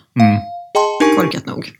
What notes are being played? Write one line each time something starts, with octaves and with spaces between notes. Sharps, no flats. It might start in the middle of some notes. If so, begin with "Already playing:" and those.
F5
G#4 D#5 G5 A5 C6
D4 D#4 G4 A#4 G#5 C#6